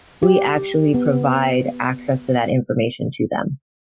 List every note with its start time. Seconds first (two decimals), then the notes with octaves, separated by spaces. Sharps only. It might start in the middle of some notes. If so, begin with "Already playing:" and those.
0.23 G4
0.94 B3